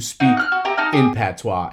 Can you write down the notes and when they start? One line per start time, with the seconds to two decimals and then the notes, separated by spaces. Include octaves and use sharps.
0.20 D#4 F#4
0.37 F6 F#6
0.52 F#4
0.65 G4 A#4 E5
0.77 D#4 A5 A#5 F6
0.93 G4 G#4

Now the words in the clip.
speak in patois,